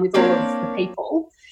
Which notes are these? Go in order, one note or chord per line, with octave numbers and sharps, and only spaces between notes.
A#3 C4 D4 A#4 C#5